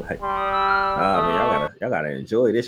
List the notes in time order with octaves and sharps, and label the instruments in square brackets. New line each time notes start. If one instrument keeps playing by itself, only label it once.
[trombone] G3 [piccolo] C6
[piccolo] D#6
E6
F6
E6
E6
[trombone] A3 [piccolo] D#6
[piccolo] D6
C#6